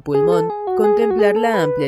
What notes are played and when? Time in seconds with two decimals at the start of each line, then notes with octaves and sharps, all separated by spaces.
0.14 G#4
0.32 A4
0.50 G#4
0.67 F#4
0.84 G#4
1.02 G#4
1.11 F#4
1.19 G#4
1.36 A4
1.54 B4